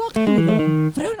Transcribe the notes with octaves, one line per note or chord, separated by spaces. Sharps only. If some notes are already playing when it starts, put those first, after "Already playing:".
A3
G#3
E3
A3
D#3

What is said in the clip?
waktu lah. Freon